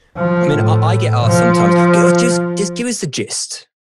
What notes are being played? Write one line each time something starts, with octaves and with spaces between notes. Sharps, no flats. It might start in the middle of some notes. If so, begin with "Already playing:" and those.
F3
A2
F3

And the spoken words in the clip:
I mean, I, I get asked sometimes, uh, just just give us the gist,